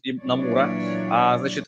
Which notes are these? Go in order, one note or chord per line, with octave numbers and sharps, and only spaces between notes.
A#2 E3 F#3 D4 C#5 D5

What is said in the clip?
и Namura. А, значит,